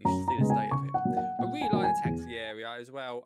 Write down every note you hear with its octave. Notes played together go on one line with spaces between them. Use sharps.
F#2 A#5
A#5
C#3 G#3 B3
G#5
C#3 C#6
F#5
F#3 A#3
F#5
A#2 F#5
G#5
F#3 A#3
G#5
E2